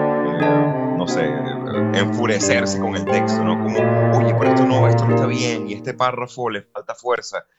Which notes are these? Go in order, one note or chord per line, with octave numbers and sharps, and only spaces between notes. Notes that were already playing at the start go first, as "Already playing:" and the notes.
Already playing: D3 A#3 F#4 A4 C5 G5
D3 D4 A4 D#5 A5
C3
C3 A#3 D4 F#4 C5 F#5
A2 D#4 G4 C5
G2 D4 G4 D5
A2 G4 C5 G5
A#2 F#4 A4 D#5
C3 F#4 A4 C5 G5
A#2
A#3 D#4 G4 A#4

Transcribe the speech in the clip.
eh, no sé, enfurecerse con el texto, ¿no? Como, oye, pero esto no, esto no está bien, y este párrafo le falta fuerza,